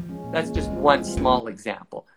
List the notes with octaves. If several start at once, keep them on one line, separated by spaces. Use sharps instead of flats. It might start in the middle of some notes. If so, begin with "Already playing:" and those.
Already playing: F3
G#3 C#4
A#2
G#3
C#4
E3 G#3
G3 C4 F4
E3
G3 C4 F4
C3 A#3